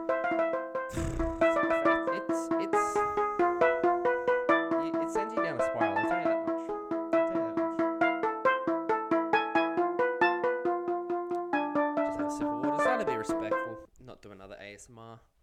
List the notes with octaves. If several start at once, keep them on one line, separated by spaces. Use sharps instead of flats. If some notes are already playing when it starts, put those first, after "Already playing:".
Already playing: E4
C5 E5
F5
E4
E5
C5
C5
E4
E4
E4 E5
D5
E4
E5
E4 D5
C5
E4
E4
G#4
G#4
G#4
F4
B4 E5
F4
B4
B4
E4 D5
E4
E4
A4
E4 D5
C5 E5
E4 G#5
A5
E4
F5
E4 E5
E4
G#4
E4
E4 E5
E4
E4
E4
E4 F5
A4
C5
E4
A4
E4
A4 G#5
E4 G#5
F4
B4
F4 A5
B4
F4
F4
F4
F4
D4 G#5
D4 D5
D4 E5
D4
D4
D4
D5
C5 E5
A4
E4
C5